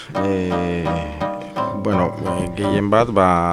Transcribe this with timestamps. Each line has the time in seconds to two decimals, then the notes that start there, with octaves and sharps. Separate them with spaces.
0.15 G3 A#3 D#4
0.50 G3 A#3 D#4
0.85 G3 A#3 D#4
1.20 G3 A#3 D#4
1.56 A2 G3 C4
1.92 A2 G3 C4
2.26 A2 G3 C4
2.61 A2 G3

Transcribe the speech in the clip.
e, bueno, e, gehien bat, ba,